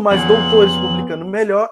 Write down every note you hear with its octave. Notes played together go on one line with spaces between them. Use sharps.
F2 A#2 C#3 B3 B4 F#7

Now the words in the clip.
mais doutores publicando, melhor.